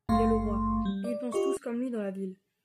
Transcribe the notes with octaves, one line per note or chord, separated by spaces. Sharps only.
G#1 G2 A3 F5 C6 C#6
G3
D5
F4 G4 D#5 C#6